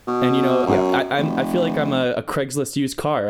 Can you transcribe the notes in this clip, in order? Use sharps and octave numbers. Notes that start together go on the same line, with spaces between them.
B2
F#2
F1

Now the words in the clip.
And you know, Yeah. I, I, I'm I feel like I'm a, a Craigslist used car.